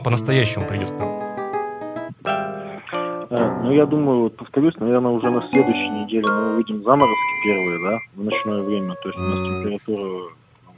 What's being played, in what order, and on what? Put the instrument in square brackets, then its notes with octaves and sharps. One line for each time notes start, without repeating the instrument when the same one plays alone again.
[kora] A2
D#4
C5
D3
B3
G#3
G#4
G4
G#4
D#4
E4
[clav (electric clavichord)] G#1 G3 E5 F5 G5
F3 D4 D5
B1 F#2 C3
[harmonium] F3 D#4 [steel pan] D4 F#4 G#5
[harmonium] G2 D4 F#5 [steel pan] B3 C#5 [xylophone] G#5 C7
[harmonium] A#4 C5 D#5 [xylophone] C#6 F6
[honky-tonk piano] B5 [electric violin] C7 D7
[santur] C#5
[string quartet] F#2 F#3 D#6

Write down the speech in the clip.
по-настоящему придет к нам? Э, ну, я думаю, вот повторюсь, наверное, уже на следующей неделе мы увидим заморозки первые, да, в ночное время. То есть у нас температура